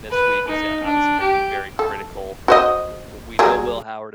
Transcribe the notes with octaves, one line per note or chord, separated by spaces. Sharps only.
B4
D#4
D4
G4
A4
F#4 C5 D#5
F#3 G3 G#4